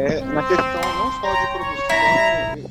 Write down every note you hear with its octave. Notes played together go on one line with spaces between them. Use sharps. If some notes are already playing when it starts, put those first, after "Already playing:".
C4
C6
C#5 G5 A#5
C#5
E4 A#5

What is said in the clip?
é na questão não só de produção,